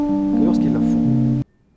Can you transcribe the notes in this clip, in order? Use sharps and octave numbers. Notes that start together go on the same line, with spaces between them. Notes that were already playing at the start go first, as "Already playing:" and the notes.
Already playing: D4
G3
A#3
E3
A#3
C3